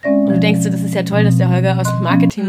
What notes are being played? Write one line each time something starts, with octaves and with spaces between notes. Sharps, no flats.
G#3 C4 C#4 D5 E5 A#6
B2 F3
B2 F3 C4
D#5 C6 F#6
F3 B3 C#4